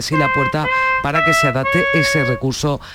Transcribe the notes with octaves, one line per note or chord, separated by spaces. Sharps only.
C5
C5
E5
C#5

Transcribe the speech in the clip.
así la para que se adapte ese recurso